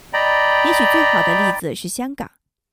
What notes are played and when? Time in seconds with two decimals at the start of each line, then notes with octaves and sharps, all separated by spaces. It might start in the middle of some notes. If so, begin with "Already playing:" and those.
0.13 D5 D#5 G5 A#5 B5